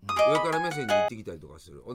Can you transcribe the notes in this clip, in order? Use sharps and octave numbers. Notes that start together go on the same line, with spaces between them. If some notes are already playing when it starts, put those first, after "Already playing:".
D#6
G#4 D#5 D6
B5
G#5
F#5
G#4 D#5 F#5